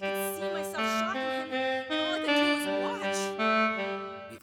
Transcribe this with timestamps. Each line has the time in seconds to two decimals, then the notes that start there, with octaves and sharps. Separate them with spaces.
0.02 G3
0.40 G3
0.78 A3
1.14 C4
1.52 C4
1.90 D#4
2.27 D4
2.65 G3
3.02 G3
3.39 A3
3.77 G3